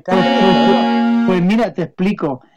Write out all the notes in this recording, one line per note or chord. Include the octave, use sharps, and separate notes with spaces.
A#3 C#4 F#4